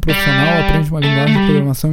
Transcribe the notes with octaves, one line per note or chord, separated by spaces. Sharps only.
G3
A3
A3
G3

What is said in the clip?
profissional aprende uma linguagem de programação